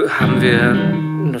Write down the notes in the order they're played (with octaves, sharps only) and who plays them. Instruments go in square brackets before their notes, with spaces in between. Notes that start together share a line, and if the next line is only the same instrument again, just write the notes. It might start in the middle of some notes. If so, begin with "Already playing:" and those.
[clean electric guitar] G#2 B2 D3 D#3 F3 G3
D#3 E3 G3
D#3